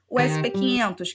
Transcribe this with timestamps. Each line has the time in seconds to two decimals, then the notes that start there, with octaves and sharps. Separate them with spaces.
0.19 D#3 G4
0.54 G3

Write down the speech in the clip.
o SP500,